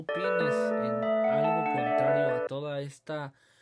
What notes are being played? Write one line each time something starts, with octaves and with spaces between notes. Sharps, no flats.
A4 D5
B4
A3 D5
A4
A3 E5
F#5
A4
A5
D4 F#5
D5
E5
A4
B4
A4 D5